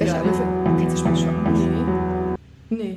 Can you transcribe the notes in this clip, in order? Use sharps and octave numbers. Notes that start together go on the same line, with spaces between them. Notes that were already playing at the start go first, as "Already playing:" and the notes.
Already playing: E2
F#3
E2
E2
E2
F#3